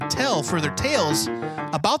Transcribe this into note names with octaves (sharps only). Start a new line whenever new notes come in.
D3
C3
A#2
G2
F#2
G2
G2
A2
A#2
D#3
D3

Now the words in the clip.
tell further tales about